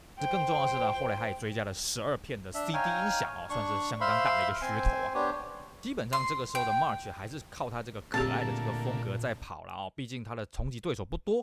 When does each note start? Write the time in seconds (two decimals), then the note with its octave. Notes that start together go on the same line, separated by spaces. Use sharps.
0.19 C5 G5
2.54 D4 E5
2.74 D#4 C#5 F5 G5 G#5
3.50 D4 C#6
4.01 C5 E5 F5 B5 C6
4.62 C4 C5 G#5
5.15 B3 D4 G4 C5 C#5
6.13 C6
6.55 G5
8.14 A#2 D3 A3 A#3 C4 G4 G#4 A5